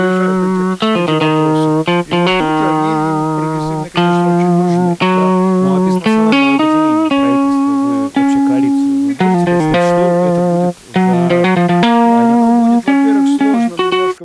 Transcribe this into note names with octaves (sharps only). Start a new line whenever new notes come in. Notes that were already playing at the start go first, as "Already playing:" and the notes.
Already playing: F#3
A3
F3
D#3
D#3
F3
F3
F#3
D#3
F3
F#3
A3
C#4
D#4
C#4
C#4
F#3
F3
F3
D#3
F3
F#3
F3
F3
F#3
F3
F3
A#3
C#4
C#4
A#3
F#4
F#4